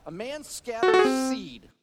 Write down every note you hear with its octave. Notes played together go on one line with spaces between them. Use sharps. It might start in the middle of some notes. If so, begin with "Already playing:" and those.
F#4
A4
F#4
G#4
C4